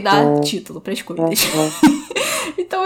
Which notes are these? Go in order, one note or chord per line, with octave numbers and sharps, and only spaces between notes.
D3
E3
D#3